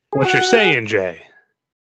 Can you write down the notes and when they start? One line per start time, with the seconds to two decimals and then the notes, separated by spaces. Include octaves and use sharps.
0.13 G#4
0.25 F#4 F#5
0.41 F#4
0.56 G#4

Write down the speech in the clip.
What you're saying, Jay,